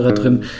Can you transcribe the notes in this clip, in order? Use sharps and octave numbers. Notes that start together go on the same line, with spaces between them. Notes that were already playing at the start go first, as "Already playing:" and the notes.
G#2